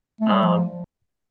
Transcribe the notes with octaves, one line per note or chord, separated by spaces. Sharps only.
A3
G3
F3